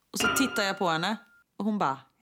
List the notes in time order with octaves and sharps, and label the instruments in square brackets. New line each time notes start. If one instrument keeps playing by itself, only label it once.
[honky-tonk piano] F6 F7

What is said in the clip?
Och så tittar jag på henne och hon bara,